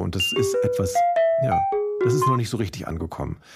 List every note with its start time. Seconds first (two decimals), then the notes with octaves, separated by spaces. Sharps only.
0.20 F7
0.36 G4
0.54 B4
0.95 F5
1.16 E5
1.52 G5
1.72 G#4
2.01 F#4
2.22 C6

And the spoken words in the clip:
Und das ist etwas, ja, das ist noch nicht so richtig angekommen.